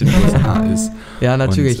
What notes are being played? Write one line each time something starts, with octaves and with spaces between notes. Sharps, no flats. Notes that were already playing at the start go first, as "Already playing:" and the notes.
F#3
G#3
E2
A2
A3